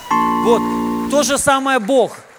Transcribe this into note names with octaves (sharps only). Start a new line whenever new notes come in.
A#1 A5 C6 C#6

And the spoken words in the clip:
Вот, то же самое Бог,